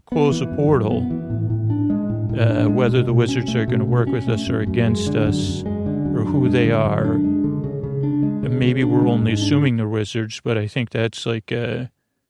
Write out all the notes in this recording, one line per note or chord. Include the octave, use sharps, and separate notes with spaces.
B3
E3
F#2
F#2
B3
E3
A2
A2
D4
G#3
A2
A2
D4
G#3
B2
B2
C#4
A3
B2
B2
C#4
A3
F#2
F#2
G#3
D3
F#2
F#2
G#3
D3
F#2
D4
G#3
D3
F#2
D4
G#3
D3
C#3
C#3
D4
G#3
C#3
C#3
D4
G#3
G#2
D4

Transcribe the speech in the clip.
Close the portal. Uh, whether the Wizards are going to work with us or against us, or who they are. Maybe we're only assuming they're Wizards, but I think that's like uh,